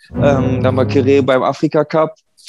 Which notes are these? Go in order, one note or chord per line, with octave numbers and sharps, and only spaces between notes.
D#2 A2 C3 E3 F#3 B3
G#2 C#3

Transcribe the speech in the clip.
Ähm, dann war Kiré beim Afrika Cup